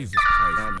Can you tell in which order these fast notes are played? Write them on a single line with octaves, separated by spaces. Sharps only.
A6 D6 A#6 F6